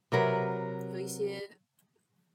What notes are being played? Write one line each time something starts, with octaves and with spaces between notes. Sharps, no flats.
C3 F#3 A#4 B4